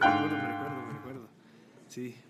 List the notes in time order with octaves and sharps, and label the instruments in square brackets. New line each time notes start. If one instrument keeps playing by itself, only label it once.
[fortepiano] G#2 D3 F5 G5 F#6